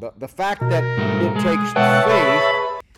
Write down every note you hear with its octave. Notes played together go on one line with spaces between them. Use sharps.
B2 A#4
G#2 G3 A3
G#3 G#4
B2 G#3 B4 C#5 E5 F#5 G5 A5
G#4 B5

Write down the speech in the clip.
The, the fact that it takes faith